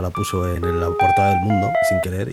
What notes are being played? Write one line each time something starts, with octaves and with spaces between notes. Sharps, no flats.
D6
G#4
G5
F5
E5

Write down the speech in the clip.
la puso en la portada del mundo sin querer